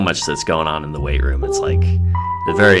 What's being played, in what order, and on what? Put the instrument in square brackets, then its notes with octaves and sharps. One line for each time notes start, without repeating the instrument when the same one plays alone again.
[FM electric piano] A#5
C2
G4
F2
B5
G4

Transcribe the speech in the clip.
much that's going on in the weight room. It's like it's very